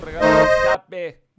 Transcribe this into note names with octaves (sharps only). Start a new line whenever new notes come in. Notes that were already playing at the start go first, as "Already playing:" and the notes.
D#3 A3 D#4 C5 D#5